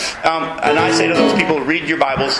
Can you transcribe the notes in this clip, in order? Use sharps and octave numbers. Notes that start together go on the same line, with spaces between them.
B3 F#4 A4
B2 E3
F#3 A3 C#4 G#4 D#5 E5
F#3